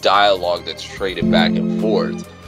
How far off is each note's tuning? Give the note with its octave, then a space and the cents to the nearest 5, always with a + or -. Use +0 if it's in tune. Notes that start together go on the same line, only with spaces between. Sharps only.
F3 +0 A3 -15